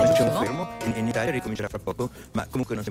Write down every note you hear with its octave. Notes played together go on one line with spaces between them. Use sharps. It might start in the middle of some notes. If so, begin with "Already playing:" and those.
Already playing: B2 C#5 E5
D#4
A#3
F#3
F#3